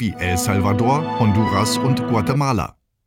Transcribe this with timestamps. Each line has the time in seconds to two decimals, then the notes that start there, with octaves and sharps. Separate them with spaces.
0.11 A2 E3 B3 F#5
0.98 A5
1.41 B5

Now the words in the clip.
wie El Salvador, Honduras und Guatemala,